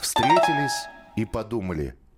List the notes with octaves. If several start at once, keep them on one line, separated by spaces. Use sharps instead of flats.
A5
G5
A#5
E5
G#5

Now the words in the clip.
Встретились и подумали,